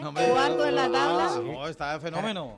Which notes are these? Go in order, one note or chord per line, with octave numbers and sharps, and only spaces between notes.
D#4 F4 B4 C5 F#5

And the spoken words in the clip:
No, hombre, Cuarto claro, en la tabla. ah, oh, está de fenómeno.